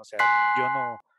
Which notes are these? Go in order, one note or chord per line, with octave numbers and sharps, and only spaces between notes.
G#5 C6 F#6 B6 C7